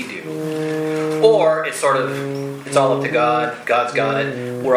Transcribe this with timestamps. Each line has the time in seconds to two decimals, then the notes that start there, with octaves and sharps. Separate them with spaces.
0.22 D#3
1.86 C#3
2.67 C#3
3.08 D#3
3.91 C#3
4.31 B2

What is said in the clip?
do, mm-hmm. or it's sort of it's all up to God. God's got it. We're